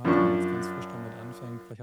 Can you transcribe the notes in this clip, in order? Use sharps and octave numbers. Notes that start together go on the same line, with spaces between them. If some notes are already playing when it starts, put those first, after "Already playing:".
F#2 F3 D4 C#6